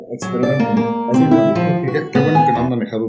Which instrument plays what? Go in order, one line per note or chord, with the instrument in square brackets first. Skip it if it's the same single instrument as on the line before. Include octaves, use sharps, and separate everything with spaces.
[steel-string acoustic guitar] F#3
D5
A#3
A#3
C4
E4
F3
F#4
B3
G#5
E2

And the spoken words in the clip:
experimentenlo. Es Sí, muy ¿no? bonito. Ok. Qué, qué bueno que no has manejado